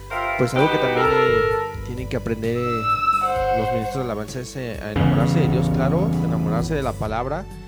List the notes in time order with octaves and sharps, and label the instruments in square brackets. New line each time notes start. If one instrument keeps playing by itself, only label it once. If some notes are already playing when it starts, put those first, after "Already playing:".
[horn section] F4 G4 A#4 C5 E5 F5
B3 D#4 F#4 G4 B4
A4 A#4
[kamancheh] E6
C5 F#5
[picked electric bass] E2 C#3